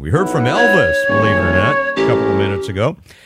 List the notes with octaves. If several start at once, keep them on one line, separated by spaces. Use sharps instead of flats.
B1 E4 B4 F#5
C#5
D#1 C#6
A1 A3 G4 A#4 G#5